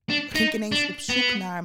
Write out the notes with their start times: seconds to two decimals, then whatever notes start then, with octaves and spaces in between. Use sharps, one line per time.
0.09 D4
0.35 D#4
0.72 D4
1.09 B3